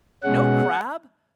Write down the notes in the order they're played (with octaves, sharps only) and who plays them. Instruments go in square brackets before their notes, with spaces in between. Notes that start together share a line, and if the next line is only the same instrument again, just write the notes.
[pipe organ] B2 G#3 C#4 F#5